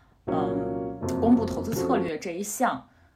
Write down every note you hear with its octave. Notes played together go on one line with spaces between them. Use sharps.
C2 A#2 F#3 A#3 C#4
F#1 F2 C3 F#3 C4
F#2 F3 C4 F#4 A4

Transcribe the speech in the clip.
嗯，公布投资策略这一项，